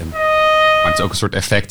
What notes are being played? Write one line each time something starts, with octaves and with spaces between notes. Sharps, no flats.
D#5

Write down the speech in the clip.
En, maar het is ook een soort effect.